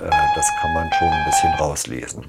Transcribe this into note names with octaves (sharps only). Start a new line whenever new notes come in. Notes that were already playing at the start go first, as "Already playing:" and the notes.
G#5
G5
G#5
G5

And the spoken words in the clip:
Äh, das kann man schon ein bisschen rauslesen.